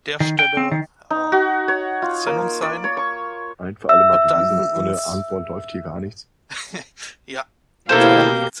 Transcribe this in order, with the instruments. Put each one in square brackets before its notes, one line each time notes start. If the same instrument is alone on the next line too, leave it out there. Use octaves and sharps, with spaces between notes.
[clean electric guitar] D#3
G5
C4
D#3
[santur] D#4
F#4
C#5
F4
A#3
D5
C#5
C#6
[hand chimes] E5 E6
[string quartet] B2 A#3 G6 [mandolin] E4 A4 C5 [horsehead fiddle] G4 F5